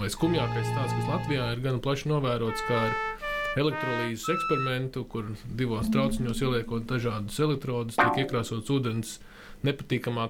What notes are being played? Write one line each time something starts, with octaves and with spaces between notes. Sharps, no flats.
A#1 G#4 A5
A4
D5
D#4
E6
A3 A#3
F3 C4 D4 F#4 G5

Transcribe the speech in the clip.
vai skumjākais stāsts, kas Latvijā ir gan plaši novērots, kā ar elektrolīzes eksperimentu, kur divos trauciņos ieliekot dažādus elektrodus, tiek iekrāsots ūdens nepatīkamā